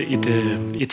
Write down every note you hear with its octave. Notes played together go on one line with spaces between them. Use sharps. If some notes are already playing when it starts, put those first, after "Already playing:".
Already playing: E3
A2 E4
A2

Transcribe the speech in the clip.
et, øh, et